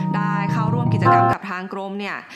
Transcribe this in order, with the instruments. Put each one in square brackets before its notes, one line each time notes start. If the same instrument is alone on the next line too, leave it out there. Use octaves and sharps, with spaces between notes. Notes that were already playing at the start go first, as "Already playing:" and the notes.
Already playing: [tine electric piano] D#3 F#3 [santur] D#4
[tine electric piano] C3 D#3
A#2
A2
[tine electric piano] A#2 [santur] C4 F4 C5